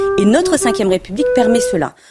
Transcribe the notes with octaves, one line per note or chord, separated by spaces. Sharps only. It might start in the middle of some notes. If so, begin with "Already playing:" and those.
Already playing: G4
F#4
G4
B4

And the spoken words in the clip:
Et notre Ve République permet cela.